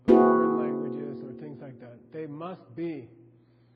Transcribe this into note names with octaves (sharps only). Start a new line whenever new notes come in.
A#3 C4 E4 F#4 G#4 B4